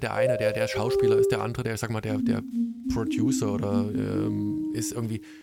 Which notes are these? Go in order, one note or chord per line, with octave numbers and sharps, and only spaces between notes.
C5
D#5
C5
C5
G4
C4
A#3
A#3
C4
D#4
C4
D#4
C4
A#3
A#3
C4
D#4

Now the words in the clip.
Der eine, der der Schauspieler ist, der andere, der, sag mal, der, der Producer oder ähm, ist irgendwie.